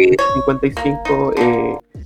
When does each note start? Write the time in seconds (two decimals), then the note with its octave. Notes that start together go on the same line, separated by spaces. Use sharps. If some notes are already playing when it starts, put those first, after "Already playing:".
0.19 C#5
0.77 A#3
1.05 D#4
1.37 D3 A#3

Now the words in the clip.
estos 55 eh,